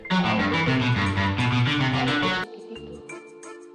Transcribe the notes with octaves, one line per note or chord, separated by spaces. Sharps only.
F#3
A2
G2
E3
C3
B2
G2
G2
B2
B2
D3
C3
C3
D3
F#3